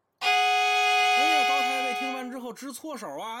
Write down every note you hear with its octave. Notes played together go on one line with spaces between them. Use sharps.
G#4 F#5